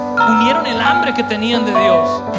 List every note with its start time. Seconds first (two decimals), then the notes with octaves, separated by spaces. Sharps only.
0.17 A#5 E6 F6
0.85 G#5 F6
1.75 E5 C#6